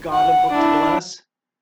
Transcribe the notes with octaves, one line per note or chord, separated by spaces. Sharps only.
F#5
D4 E4